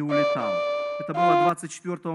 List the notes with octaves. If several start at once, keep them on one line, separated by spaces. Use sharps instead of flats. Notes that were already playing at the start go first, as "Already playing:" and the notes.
D5
D5
F4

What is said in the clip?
улетал. Это было 24